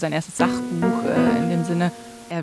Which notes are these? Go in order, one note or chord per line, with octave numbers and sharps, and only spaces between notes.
B3
A#3
C4
B3
A#3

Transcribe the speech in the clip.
sein erstes Sachbuch äh, in dem Sinne. Er